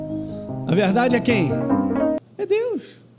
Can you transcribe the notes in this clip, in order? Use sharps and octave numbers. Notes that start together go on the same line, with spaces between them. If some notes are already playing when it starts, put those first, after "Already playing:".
Already playing: G#1 D#4
G#2
G#3
C3
A#3
F3
C2
C3
A#3 D#4
C#4
G2 C4
A#3
C#4
D#4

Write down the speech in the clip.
A verdade é quem? É Deus,